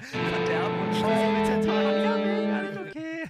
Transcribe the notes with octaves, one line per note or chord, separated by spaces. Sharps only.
B2 F3 A4
G#3
E2 E5
G4 D5